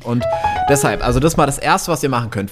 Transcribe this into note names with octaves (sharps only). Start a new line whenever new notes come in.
E5
G#5
G#5
F#5
G#4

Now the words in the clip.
Und deshalb, also das ist mal das Erste, was ihr machen könnt.